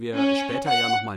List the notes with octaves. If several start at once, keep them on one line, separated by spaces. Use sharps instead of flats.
C#4
F#5